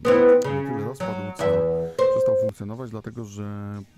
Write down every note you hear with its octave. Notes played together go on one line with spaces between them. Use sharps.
B3 C4 E4
C#3
F#3
E2 E5
C5